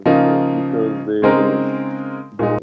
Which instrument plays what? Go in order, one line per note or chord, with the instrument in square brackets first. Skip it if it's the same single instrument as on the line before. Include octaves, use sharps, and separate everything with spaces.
[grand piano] C#3 F3 A#3 D#4
C#3 G#3 C4 D#4 A#4
A#2 G#3 D#4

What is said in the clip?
uh, because the, the